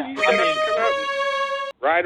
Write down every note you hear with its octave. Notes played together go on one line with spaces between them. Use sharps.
D#5
C#5